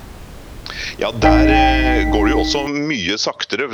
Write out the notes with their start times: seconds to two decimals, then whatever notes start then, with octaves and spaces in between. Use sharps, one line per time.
1.22 A1 D#4 G5 B6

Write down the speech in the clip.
Ja, Der eh, går det jo også mye saktere.